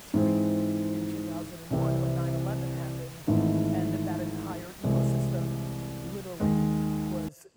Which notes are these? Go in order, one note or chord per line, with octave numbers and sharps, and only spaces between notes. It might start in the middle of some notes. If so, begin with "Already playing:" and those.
G#2 E3 G#3 C4
C2 C3 E3 C4
G#1 G#2 E3 A3
C2 C3 E3 G#3
D#2 D#3 G#3